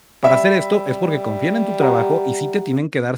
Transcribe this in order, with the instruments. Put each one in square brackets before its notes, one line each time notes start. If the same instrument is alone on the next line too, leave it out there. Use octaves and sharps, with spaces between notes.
[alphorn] G3 [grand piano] E5 [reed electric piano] B5
[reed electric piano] G4 F#5 A#5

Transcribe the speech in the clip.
para hacer esto, es porque confían en tu trabajo y sí te tienen que dar